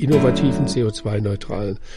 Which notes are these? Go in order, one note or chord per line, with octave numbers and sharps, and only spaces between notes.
F#2 D3 F#3 A3 E4